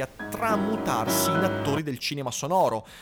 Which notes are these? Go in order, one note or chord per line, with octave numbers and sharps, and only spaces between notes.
G#2 G#6
D#3 F#3 C#4 E4
G#2
D#3 F#3 C#4 E4
E6
G#2 F#6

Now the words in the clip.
a tramutarsi in attori del cinema sonoro